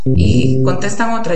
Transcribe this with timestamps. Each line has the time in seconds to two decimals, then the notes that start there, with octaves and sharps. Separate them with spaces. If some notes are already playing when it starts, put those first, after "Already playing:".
0.06 C3
0.15 F2
0.25 G#2
0.34 B2
0.43 C3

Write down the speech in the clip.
y contestan otra.